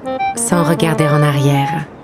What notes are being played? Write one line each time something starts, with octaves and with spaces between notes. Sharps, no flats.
C4
G5
A#3
D4
A3
D5
D4
G#5